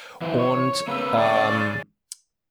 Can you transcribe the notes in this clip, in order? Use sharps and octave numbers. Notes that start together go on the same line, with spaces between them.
E3 E4 C5
C#5
C#3 A#3 C4 B4 E6
G#4 C#5 D5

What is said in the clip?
und ähm,